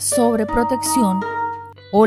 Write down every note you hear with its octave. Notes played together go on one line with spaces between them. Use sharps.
D5
D#4
D#4
A#4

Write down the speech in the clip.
sobreprotección o